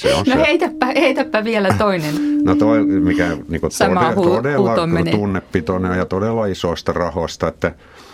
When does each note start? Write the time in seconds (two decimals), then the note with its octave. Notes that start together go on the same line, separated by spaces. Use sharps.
0.21 D#4
2.00 D4
3.78 C4
5.57 A#3